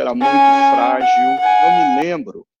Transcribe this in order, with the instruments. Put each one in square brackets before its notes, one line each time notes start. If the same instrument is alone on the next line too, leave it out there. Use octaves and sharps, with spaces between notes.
[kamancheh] C#4 G#5
F#5
F#5 G#5